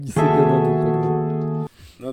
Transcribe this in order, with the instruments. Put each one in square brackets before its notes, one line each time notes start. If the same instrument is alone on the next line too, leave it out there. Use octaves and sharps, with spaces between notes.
[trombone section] F2 B2 F#4 [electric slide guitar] D#3 A#3 E5 [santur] G#4 A4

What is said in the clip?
не сэкономил тогда. Ну